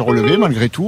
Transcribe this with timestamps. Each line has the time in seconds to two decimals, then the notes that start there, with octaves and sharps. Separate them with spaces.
0.08 G#4
0.24 G#4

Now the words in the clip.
relever, malgré tout.